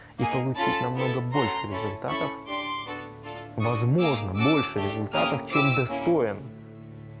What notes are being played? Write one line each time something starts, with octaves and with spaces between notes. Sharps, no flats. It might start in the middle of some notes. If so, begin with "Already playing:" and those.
A#3 D#4 G#4
C#4 F4 A4 A5 B5
B3 E4 A4
C#4 F#4 A4 A#5 C6
C#4 E4 A4
C#4 E4 A4 B5 C#6
D4 G4 C6 D6
B3 D4 F#4 A4
D4 F4 A4
D4 F#4 A4 C#6 D#6
A#3 D#4 G#4 D6 E6
C#4 F#4 A4 D6 E6
A3 D4 G4
A#3 C#4 E4 G4 D#6 F6
C4 E4 G4 D6 E6
A#3 C#4 E4